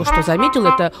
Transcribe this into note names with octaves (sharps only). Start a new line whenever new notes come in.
D4
D#4
C4
C4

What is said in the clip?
Мгм. что заметил, это